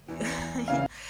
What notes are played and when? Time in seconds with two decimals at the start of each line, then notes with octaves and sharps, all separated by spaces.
0.08 E2 E3
0.68 C#3 E3 F5